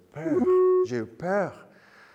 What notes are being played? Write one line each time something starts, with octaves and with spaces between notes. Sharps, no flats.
E4
D4
F#4
B3
F#4